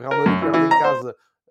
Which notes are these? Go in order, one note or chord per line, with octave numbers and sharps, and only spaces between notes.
A#4
F#2
E3
E3
A#5
C5